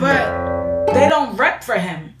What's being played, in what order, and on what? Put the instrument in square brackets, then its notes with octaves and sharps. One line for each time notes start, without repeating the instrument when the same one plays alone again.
[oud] F2 [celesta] C#5 G6 B6 [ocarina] D5
[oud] G2 A4 [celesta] G#5